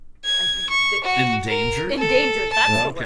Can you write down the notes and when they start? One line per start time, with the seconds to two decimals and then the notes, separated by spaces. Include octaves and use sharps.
0.24 G#6
0.69 C#6
1.03 F#4
1.47 A#4
1.98 A4
2.52 A5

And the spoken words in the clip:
I, the, Endangered. endangered. That's the Okay.